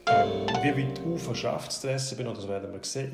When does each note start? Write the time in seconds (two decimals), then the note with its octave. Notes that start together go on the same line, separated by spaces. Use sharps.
0.07 C2 A#2 F#3 A3 F5
0.48 A5
0.54 F#5